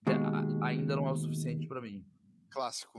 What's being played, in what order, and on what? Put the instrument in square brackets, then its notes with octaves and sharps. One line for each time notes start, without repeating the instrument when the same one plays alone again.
[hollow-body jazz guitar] D#2 B2 G#3